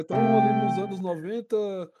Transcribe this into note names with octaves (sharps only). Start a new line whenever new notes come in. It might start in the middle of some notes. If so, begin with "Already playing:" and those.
C3 A3 G5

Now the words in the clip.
Então, ali nos anos 90,